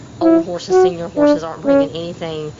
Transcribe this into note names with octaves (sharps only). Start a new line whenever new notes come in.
E4
F#4
D4
C#4